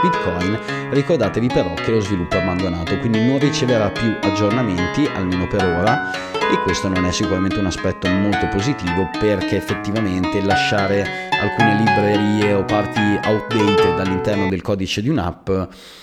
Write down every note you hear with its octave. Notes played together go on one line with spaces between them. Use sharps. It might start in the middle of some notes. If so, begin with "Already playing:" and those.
Already playing: A2 B4
G#3
G#3
C#3
C#3
E2
C#4
B2
B2
C#3 E5
D#4
C#3
A3
D#3
C#4
G#3
D#4
C#3
G#3
B2
B2
F#2 F#5
F#2 F#5
F#2 C#5
A4
G#3 B4
G#3
G#3
D#4
D#4
G#3
A2 D#5
A2 F#5
A2
B3 A5
D#4
D#4
G#2
G#2
D#4
C#3 F#5
F#3
F#3
F#3 A5
C#3 G#5
F#3 G#5
D#4
B2
D#4
B2 G#5
G#3 B4
B2 A4
B4
A4
B2 A4
B2
A3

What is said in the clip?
Bitcoin. Ricordatevi però che lo sviluppo è abbandonato, quindi non riceverà più aggiornamenti, almeno per ora, e questo non è sicuramente un aspetto molto positivo perché effettivamente lasciare alcune librerie o parti outdated all'interno del codice di un'app